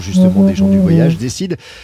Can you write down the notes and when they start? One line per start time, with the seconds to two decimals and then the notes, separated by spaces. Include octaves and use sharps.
0.12 F#3
0.34 G3
0.56 G3
0.80 F#3
0.87 E3